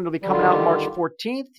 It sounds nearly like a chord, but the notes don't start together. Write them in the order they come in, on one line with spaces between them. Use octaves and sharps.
G3 D3 F4 D#3 G4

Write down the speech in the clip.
It'll be coming out March 14th.